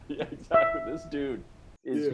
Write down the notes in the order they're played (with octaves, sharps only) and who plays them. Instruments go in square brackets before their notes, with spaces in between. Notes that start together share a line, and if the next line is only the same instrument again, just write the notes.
[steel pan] E5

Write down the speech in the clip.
Yeah, exactly. This dude is yeah.